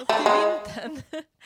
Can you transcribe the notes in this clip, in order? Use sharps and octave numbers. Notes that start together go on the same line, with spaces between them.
A3
G#3